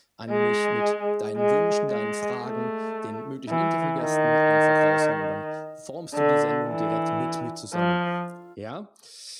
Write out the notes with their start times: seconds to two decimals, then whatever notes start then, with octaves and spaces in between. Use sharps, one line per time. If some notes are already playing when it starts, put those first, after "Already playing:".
0.31 G#3
1.37 G#3
1.90 G#3
2.43 A3
3.49 E3
4.02 D#3
6.14 D3
6.68 E3
7.74 F3